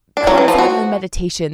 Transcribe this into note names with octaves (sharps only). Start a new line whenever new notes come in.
D4
F#3
E3
F3
F#4